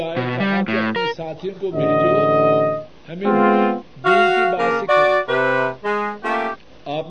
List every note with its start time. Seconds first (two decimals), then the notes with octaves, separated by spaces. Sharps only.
0.17 B2
0.40 G3
0.68 A2
0.96 A#4
1.73 A1 D3 D#5
3.25 G#3 B3 C4 F4
4.05 F#4 F5
4.58 C#3 A#3 D4 A#4
4.89 F#4 D5
5.28 C3 B4
5.84 G#3
6.23 A3 A#3 C#4 F4 G4